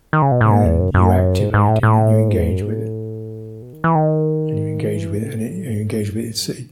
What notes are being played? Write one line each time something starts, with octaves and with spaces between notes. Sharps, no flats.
D#3
C#3
B2
A2
G#2
E2
F#2
F#2
G#2
G#2
A2
A2
G#2
F#2
E2
F#2
G#2
A2
B2
D#3
E3
D#3
E3
A2
F#2
A2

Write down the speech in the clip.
and you activate in it, you engage with it. And you engage with it, and, it, you engage with it, it,